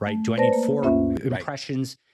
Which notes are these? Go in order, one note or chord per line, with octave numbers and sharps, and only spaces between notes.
A3
B4 C5 D5 A5 A#6
A#3
D2 G2 A#3 C#4 F4 E5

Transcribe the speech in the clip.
Right? Do I need four impressions?